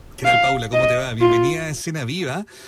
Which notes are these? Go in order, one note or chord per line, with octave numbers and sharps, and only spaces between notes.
F5
D#5
F4